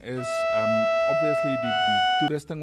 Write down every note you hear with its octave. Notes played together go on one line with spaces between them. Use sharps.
E5
F#5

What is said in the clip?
is ehm um, obviously die die toerusting